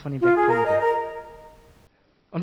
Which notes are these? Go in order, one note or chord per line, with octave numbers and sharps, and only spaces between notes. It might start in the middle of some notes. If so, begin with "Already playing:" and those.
F4
G#4
A#4
D#5
A#4